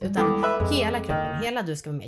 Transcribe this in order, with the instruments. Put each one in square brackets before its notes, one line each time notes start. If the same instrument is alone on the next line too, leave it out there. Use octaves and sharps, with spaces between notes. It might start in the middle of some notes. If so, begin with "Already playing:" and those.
[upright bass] G3 G#3
[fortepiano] E2 [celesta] A4 G5 D6
[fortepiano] B4 E5
[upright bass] F2 [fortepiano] G#3
[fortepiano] D#3 [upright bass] A#3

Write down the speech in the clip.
utan hela kroppen, hela du ska vara med.